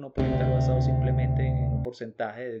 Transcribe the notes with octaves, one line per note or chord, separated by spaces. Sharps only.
D2 C3